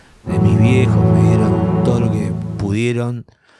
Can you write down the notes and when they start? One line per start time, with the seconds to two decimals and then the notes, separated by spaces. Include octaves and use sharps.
0.26 E2 A2 E3 F#3 A3